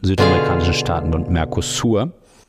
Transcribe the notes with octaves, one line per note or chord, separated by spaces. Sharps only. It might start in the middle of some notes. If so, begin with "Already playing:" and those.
B2 D3 F4 G#4 F5